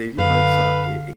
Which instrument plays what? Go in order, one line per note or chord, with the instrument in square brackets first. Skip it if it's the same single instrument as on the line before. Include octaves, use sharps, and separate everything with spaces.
[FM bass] F#2 [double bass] D3 [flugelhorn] B4 [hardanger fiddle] F5